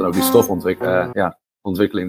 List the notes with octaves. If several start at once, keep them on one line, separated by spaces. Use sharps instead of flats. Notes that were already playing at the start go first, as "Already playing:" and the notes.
Already playing: F#2
C4
B2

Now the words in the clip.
En ook die stof ontwik ja, ontwikkeling.